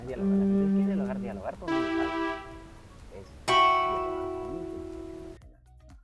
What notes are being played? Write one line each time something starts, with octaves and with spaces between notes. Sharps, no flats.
G3
E4 G4
E4 F#4 G5 B5 C#6